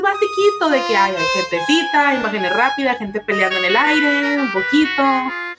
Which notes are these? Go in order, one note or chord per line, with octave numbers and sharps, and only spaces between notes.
D#6
F4
C5
G#5
D4
G#5
D#5
C#5
F#4
B4
A#4
G4
B4
F#4
G#4
F4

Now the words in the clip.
basiquito de que hay, hay gentecita, imágenes rápidas, gente peleando en el aire, un poquito.